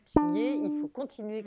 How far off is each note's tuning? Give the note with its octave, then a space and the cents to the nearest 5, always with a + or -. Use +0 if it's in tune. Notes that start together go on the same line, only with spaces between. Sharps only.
D4 +20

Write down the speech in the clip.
tu y es, il faut continuer mmh.